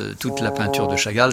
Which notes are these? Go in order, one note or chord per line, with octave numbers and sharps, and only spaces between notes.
C#3
C#3